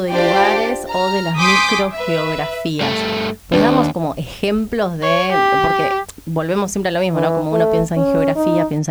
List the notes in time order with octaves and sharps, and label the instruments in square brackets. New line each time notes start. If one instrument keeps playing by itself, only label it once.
[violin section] D4 F4 G4 C5 D5 G5
A#5 F6
G#5 C6 D6 D#6 G6 B6
B4 E5
[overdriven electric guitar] G2 A3
[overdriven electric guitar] D#2 [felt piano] D4 B4
[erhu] C#5
G4
[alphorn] E3
A3
C#4
D#4